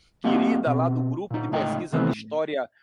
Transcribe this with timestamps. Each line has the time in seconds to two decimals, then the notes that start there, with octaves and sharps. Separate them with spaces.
0.24 G3 A#3 C4 F#4 A#4 D#5
0.66 B2 C4
1.31 A#2 D#4
1.51 C#2 A2 D#4 D#5 G5
1.93 C3 D#3 E3 A3 B3 C4